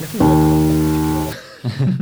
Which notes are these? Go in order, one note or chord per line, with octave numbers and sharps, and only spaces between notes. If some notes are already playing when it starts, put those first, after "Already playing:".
D#2